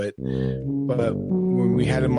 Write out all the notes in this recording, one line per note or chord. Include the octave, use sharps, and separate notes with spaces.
C2
C#3
G1
F#3
D2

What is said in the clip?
it, but when we had him